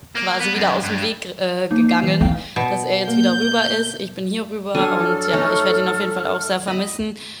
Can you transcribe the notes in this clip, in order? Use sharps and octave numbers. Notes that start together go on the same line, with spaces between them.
A#3
B3
F#2
G2
F3 A#3 D#4
C7
E3
D#4 E4 F5 G5
B2
A#3 G6
F#3 D4 A4 G#5 F6
A3 D#4 C#5
D#5 B5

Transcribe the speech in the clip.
quasi wieder aus dem Weg äh, gegangen, dass er jetzt wieder rüber ist. Ich bin hier rüber und ja, ich werde ihn auf jeden Fall auch sehr vermissen.